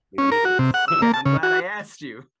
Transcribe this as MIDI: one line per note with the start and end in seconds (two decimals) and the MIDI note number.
0.18 0.30 61
0.32 0.44 70
0.45 0.58 66
0.59 0.71 48
0.74 0.85 78
0.88 1.01 88
1.02 1.12 58
1.14 1.21 81
1.26 1.37 49
1.43 1.60 66